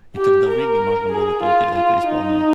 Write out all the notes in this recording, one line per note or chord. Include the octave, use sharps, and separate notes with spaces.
G4
A#4
G#4
F4
F4
D#4